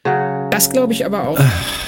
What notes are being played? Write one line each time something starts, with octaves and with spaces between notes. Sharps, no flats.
C#3 F#3 F#5